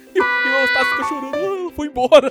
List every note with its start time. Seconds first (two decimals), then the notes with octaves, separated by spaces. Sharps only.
0.20 B4 B5 D6
0.81 C#6
0.92 D6
1.02 A5 C#6
1.33 D5